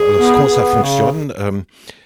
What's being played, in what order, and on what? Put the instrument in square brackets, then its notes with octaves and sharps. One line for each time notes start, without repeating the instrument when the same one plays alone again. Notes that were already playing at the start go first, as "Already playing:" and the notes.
Already playing: [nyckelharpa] G#4
[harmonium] B3
B3
C#3